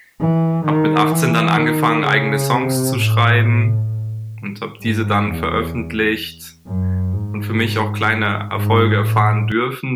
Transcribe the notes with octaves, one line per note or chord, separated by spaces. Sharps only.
E3
D#3
E3
D#3
C#3
C3
A2
G#2
E2
F#2
G#2
G#2
A2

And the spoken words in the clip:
habe mit 18 dann angefangen, eigene Songs zu schreiben und habe diese dann veröffentlicht und für mich auch kleine Erfolge erfahren dürfen.